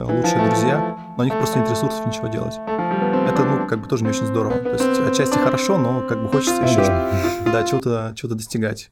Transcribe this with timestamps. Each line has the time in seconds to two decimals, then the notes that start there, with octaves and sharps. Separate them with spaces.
0.09 E3
0.24 F3
0.39 A3
1.30 A3
1.53 A3
2.67 A3
2.78 F3
2.91 G3
3.01 B3
3.13 C4
3.26 C4
3.35 D4
4.05 C4
4.50 B3
4.65 B3
4.80 C4
5.32 D4
5.41 C4
6.32 C4
6.47 F4
6.63 E4
6.78 G4
7.24 F4
7.46 F4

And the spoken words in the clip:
лучшие друзья, но у них просто нет ресурсов ничего делать. Это, ну, как бы тоже не очень здорово. То есть, отчасти хорошо, но как бы хочется ну, еще да. Да, чего-то чего достигать.